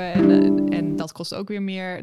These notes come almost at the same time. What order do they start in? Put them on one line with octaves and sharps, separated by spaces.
G3 E4 D4